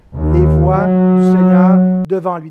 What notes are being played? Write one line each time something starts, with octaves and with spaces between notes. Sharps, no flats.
D#2
F#3